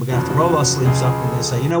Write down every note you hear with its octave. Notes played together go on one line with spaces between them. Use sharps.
F#1 E2 C#3 F3 F#4
F#4
F#4
C#2 C#3 F3 G#3 G#4
A4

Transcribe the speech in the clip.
we're going to have to roll our sleeves up. I'm going to say, you know